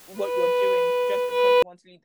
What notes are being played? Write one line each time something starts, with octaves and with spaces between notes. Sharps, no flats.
B4
B4